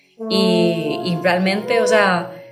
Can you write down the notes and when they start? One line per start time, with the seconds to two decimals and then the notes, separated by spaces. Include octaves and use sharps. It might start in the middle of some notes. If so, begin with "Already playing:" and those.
0.20 A3
0.86 F4
1.64 B4